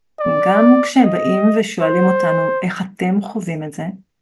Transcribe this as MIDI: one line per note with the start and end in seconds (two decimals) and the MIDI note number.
0.20 0.88 74
1.04 1.57 75
1.82 2.60 72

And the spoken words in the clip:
גם כשבאים ושואלים אותנו איך אתם חווים את זה,